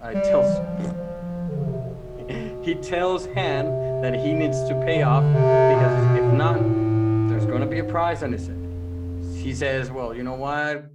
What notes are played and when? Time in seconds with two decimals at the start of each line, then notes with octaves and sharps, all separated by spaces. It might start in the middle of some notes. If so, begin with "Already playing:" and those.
0.14 G3
0.48 E3
0.54 F3
0.94 F3
1.49 D3
1.57 C#3
1.65 C3
1.74 B2
3.34 C3
4.94 D3
5.34 C3
5.75 B2
6.01 B2
6.28 A#2
6.55 A2
7.35 G#2
8.15 F2